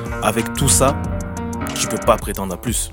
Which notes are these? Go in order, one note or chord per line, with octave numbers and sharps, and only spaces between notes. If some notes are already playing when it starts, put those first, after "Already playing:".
Already playing: A#2 G3
A#2
A#3
F2 A#3
G#2
G3
A#3
C#2
G3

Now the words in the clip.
avec tout ça, tu peux pas prétendre à plus.